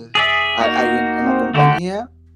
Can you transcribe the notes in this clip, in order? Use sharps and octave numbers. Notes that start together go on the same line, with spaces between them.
G#4 D5 E5
A#3 D#4 F#4
C4
D3 A3 F#4 G4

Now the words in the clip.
ahí en, la compañía.